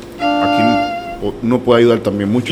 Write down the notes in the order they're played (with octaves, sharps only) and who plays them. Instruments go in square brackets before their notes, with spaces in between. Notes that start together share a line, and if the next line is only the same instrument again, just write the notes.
[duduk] D4 [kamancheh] F5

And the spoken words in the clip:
aquí uno puede ayudar también mucho.